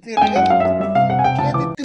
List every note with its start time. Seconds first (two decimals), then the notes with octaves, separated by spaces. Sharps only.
0.17 G#5
0.21 G#3 G5
0.36 F#2 F#5
0.50 F#2 F5
0.60 E5
0.65 F#2
0.80 G3 E5
0.95 C3 F5
1.09 C3 F#5
1.19 G#5
1.24 C3 G5
1.39 C#2 A5
1.54 E3 D6